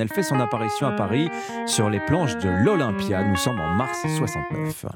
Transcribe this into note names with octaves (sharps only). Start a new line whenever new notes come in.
D#4
G#4
G#4
G#3
A#3
G4
A#3
G4
D#4
A#3
C#4
C#5
G3
C#4
C#5
G#4
F4
D#3
F4
D#3